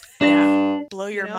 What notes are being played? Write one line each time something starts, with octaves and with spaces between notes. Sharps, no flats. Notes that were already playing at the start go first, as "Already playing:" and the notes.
G2 D4